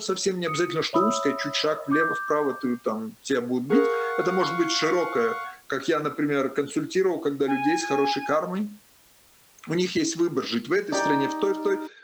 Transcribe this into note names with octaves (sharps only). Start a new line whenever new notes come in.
D#6 C#7
C#5 E5 B5 D#6 E6
D6 G6
G#4 A#4 F5 F#5 C#6
G#5
D#4 G4 D5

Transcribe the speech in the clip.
совсем не обязательно, что узкое, чуть шаг влево, вправо, ты там, тебя будут бить. Это может быть широкое, как я, например, консультировал, когда людей с хорошей кармой, у них есть выбор жить в этой стране, в той, в той.